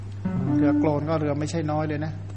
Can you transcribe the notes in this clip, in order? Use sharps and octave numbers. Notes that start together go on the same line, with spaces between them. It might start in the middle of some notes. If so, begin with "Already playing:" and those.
F#3
C3
D4